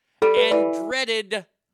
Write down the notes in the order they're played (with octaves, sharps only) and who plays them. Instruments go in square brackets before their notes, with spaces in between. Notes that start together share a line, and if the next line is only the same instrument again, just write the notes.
[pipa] G3 [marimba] A4
[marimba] B4
[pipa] E3 [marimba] D5